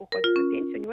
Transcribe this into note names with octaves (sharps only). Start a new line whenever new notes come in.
A#4
F4
C#4